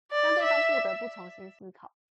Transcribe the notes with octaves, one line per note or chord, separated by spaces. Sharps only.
D5
E5